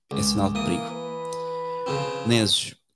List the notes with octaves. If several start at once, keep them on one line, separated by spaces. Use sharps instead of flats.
C#2
E3 A#3 D#6
B4
C#3 F3 C4